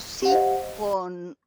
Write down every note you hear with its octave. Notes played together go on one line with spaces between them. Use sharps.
G4 C5 D#5 F5 F#5